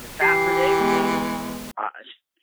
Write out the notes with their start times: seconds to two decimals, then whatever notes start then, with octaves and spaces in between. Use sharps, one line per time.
0.21 E3 G4 C7
0.76 G#3 B3